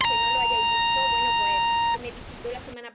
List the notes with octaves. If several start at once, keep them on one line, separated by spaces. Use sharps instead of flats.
A#5 C6